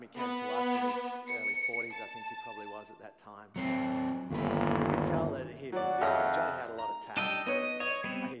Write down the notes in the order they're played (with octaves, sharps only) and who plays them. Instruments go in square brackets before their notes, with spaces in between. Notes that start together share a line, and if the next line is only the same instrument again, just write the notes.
[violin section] B3
C#7
A5
[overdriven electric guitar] F#3 C4
[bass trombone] G1 [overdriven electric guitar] D#2 B4
[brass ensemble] G#1 F#4 F#5 [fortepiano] F#3 D5
[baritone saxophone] F2 [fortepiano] G4 C#5 D#5 [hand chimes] E5
[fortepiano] A#5
[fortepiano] G3 A5 E6 [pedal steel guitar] D4 D#5 G5
[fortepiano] B3 C#5 [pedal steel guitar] D#5
[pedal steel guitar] C#5 [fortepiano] D#5
[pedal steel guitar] G3 B3 C4